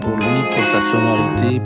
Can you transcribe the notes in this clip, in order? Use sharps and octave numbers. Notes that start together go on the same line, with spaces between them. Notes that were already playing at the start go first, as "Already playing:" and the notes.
Already playing: G#3
F3 G#4
G#4
D#4 F#4
F3
G#3